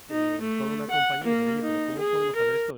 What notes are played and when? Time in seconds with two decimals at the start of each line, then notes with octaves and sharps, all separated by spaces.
0.10 D#4
0.42 A3
0.91 F#5
1.24 A#3
1.61 D#4
1.99 G#4
2.36 A#4